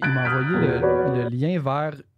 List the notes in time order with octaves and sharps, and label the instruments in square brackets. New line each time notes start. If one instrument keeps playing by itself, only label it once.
[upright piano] F#6 G#6 A6 D7
D#6 F6 G6 B6 D7
E2 A#2
F#4 B4 C#5 D5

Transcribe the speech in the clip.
Il m'a envoyé le, le lien vers